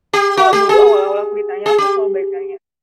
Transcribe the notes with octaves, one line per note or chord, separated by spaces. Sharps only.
G4
F#4
G4
G#4
G#4
G4